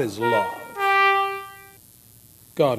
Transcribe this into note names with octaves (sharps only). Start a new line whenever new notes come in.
A#4
G4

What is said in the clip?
is love. God